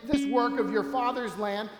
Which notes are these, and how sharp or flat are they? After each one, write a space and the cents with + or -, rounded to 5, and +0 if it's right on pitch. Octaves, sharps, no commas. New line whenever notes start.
C#4 +15